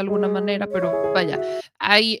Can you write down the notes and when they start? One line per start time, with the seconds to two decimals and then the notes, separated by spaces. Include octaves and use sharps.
0.09 G#3 G#4
0.71 C#5
0.82 E4
0.93 G#4
1.04 G#4
1.34 F#4 E5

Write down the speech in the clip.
alguna manera, pero vaya, hay